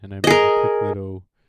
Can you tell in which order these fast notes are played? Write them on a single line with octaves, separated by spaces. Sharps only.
D#5 G#4 A#4